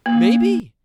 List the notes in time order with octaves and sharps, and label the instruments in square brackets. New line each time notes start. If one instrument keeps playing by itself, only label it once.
[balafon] A#3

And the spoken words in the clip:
Maybe.